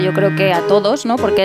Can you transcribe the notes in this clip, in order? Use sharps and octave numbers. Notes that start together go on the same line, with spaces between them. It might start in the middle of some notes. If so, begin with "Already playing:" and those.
Already playing: D#3
G#3 D#4 G#4 B4
G#3 D#4 G#4 B4